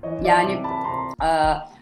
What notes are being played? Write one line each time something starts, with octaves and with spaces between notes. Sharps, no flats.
E3 C#5 D#5
D5 E5
C3
A5 B5
C3 A#5 C6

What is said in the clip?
yani e,